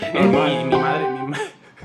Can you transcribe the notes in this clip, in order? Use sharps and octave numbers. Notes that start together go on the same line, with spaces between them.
E5
G3 A#3
E3 G#4 C5
G4 F#5 C6